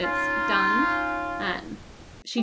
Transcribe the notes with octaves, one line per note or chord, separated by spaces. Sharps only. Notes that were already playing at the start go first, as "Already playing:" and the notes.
C#4 D#4 F4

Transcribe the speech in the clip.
it's done. Um, she